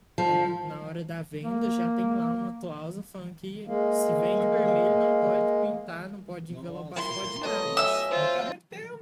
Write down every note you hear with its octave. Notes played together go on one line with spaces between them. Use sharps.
F3
A#3
G#3 A#3
E4 F4 A#4 C6
F#3 A3 B3 D#5
F#3 E5 F5 G#5 E6
F4 C5